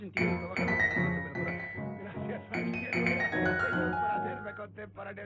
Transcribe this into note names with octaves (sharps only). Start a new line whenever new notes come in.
F2 F3 A#3 C#7
F2 F3 A#3 C#7
B6
A#6
B6
F2 C#3 F3
F2 C#3 F3 B6
C#7
B6
F#2 C#3 G#3
F#2 C#3 G#3
A#2 F3 A#3 C#7
D#7
A#2 F3 A#3 C#7
C#7
A#6
F2 D#3 F#3 G#6
F#6
F6
F2 D#3 F#3 F#6
G#5
G#2 D#3 F#3 A#3